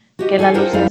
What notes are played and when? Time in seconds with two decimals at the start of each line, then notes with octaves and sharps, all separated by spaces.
0.19 F#4 G4 D#5
0.39 G#4 A4 C#5 F5 G#5
0.54 D4 F4 A#4 C5 F#5 G5
0.73 F#2 G3 D#4 E4 D5 F5